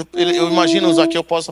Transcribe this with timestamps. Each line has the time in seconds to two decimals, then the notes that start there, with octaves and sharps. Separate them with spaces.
0.15 F4
0.48 E4
0.81 E4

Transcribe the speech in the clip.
eu imagino aqui eu possa